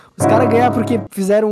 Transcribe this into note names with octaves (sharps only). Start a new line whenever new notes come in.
G#2 C#3 D#4 E4 F#4